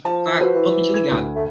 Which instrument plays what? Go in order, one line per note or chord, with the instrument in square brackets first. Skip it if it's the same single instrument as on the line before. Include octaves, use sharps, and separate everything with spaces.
[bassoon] F3 [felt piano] A5
[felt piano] F#4 B4 C5
[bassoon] E3
[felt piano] G#6
D2
[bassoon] A3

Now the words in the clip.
está totalmente ligado.